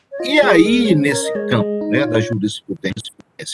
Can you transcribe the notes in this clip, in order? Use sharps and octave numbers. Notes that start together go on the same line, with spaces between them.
C#5
F4 D#5
G#3 G#4
G#3 A#4
C#5
C#4 C5
A#4 C#5
D#5
G#3 C#5
G#3 D#5
D#4
F4 C#5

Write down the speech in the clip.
E aí, nesse campo né, da jurisprudência,